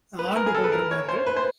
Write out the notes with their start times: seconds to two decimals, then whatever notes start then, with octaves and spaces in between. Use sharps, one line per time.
0.19 B4
0.36 A#4
0.46 G#4
0.55 A4
0.64 B4
0.72 A#4
0.91 C#5
1.08 C5
1.26 B4
1.36 C5